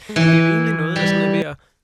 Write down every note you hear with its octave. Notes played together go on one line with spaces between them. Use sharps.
E3
G3